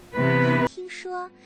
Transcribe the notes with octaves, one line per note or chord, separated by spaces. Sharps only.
C3 E3 B3 B4